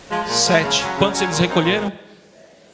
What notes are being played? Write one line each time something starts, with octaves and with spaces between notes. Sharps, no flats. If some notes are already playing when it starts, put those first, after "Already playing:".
F3 G#3
A#2
F3 G#3
C#3
F#3 C#4
C#3
F#3 C#4
A#2
F#3 C4 D#4
A#2